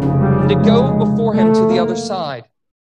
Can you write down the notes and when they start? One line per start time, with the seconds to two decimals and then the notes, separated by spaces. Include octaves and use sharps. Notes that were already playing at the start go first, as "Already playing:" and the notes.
Already playing: F1 F2 C#3
0.21 G3
0.58 G#3
1.33 A3
1.69 A#3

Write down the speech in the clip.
and to go before him to the other side.